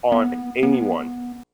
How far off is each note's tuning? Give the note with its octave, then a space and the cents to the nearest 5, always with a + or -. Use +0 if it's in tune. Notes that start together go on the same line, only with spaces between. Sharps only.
B3 -10
B3 -15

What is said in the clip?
on anyone